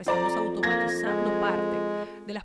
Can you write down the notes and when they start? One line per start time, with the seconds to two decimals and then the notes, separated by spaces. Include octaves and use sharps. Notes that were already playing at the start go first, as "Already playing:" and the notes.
0.06 F2 C4 D5 A#5
0.63 A#3 G#6 A#6
1.05 G#3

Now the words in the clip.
estamos automatizando parte de las